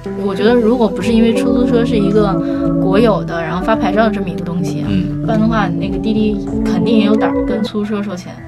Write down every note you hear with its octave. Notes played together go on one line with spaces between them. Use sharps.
G3
B3
B3
G3
C#4
E3
E4
C#4
E3
E3
F#4
D4
G3
G3
D3
D3
E3
C#3
G3
C#3
A3
C#4
B4
A3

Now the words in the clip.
我觉得如果不是因为出租车是一个国有的，然后发牌照的这么一个东西，嗯不然的话，那个滴滴肯定也有胆儿跟出租车收钱。